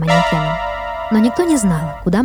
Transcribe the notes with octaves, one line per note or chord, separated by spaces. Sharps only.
D5 E5 F5 A#5 B5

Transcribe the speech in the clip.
манекеном. Но никто не знал, куда